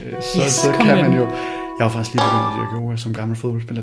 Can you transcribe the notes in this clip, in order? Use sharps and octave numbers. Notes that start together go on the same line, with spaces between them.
F#4 B4
E4
G3 C#4 A5 D6